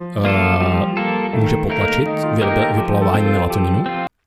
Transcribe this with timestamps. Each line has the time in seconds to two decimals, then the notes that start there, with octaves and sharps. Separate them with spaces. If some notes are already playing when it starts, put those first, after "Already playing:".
Already playing: F3
0.25 A#3 F4 A4
0.61 F3 G3
0.97 A#3 F4 A4
1.33 D#3 A3
1.70 A3 A#3 D#4 A#4
2.06 D#3 D#4
2.23 F4
2.42 A#3 D#4 G4 A#4
2.60 A4
2.77 F3 G4
3.01 A4
3.14 C4 F4
3.25 A4
3.50 F3 G4
3.86 C4 F4